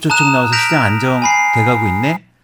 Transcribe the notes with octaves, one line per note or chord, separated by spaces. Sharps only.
A5 A#5 D#6 F#6 E7
F6 G6 A#6 B6 D7 F7
G#5 B5 C7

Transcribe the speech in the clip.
정책 나와서 시장 안정돼 가고 있네.